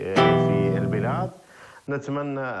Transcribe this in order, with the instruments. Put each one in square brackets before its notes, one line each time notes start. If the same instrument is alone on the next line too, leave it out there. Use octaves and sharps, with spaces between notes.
[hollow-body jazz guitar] B1 E3 B3 E4 G4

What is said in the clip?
في البلاد. نتمنى